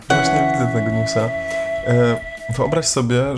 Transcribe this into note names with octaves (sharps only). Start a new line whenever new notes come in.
E3 C#4 C#5 E5 F#5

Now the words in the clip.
Właśnie widzę tego newsa. E, wyobraź sobie,